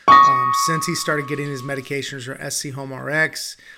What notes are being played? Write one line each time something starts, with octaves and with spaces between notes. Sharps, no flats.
C#6 D#6 A#6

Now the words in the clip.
Um, since he started getting his medications from SC Home RX,